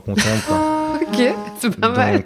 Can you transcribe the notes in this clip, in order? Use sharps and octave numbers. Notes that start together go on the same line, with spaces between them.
D#4
G#3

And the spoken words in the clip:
qu'on tombe. Quoi. ok, c'est pas mal.